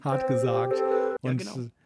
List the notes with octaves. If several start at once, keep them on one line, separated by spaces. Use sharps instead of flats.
C4
G4
C4 A4
B4